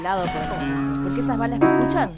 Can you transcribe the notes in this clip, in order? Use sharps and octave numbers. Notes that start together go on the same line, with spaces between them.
E2 F#5
C#3
D#4 E4 F#4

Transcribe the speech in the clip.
lado por el momento. Porque esas balas que escuchan,